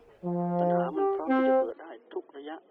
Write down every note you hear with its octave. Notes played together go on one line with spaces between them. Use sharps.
F3
G4
C4